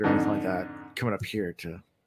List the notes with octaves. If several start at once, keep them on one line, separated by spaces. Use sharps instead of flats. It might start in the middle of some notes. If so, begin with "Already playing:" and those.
F2 G#2 D3 D#4